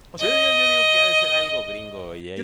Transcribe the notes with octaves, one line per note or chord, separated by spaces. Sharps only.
D#5